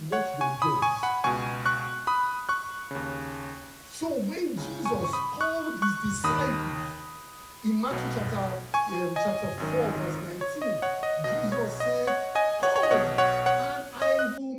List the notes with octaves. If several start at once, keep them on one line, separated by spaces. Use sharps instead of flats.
C#5 F#5
G#5 C#6
B5 D#6
G#5 C#6
F#5 B5
C#2 B2 G#5 C#6
C#6 F#6
B5 D#6
C#6 F#6
D#2 C#3
C#2 C#3
G#5 C#6
C#6
B5 D#6
C#6 F#6
C#6 F#6
D#2 D#3 B5 D#6
B1 B2
G#5 C#6
D#5 G#5
G#1 F#2 D#3
C#5
D#5
C#5 F#5
D#5
B1 B2 D#5
C#5
D#5
C#5 F#5
D#5 G#5
C#5 F#5
C#5
D#5
B1 B2 C#5 F#5
C#5 F#5
C#5 F#5
D#5
F#6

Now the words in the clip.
what your job is. So when Jesus called his disciples in Matthew chapter, um, chapter 4, verse 19, Jesus said, Come and I will